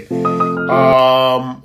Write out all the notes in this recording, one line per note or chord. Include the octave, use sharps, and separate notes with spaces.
C3 F3 A3
D#6
D#6
F6
C3 F3 A3 D6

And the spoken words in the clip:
it. Um,